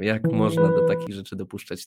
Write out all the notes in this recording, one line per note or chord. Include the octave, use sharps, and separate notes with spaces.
E3
B4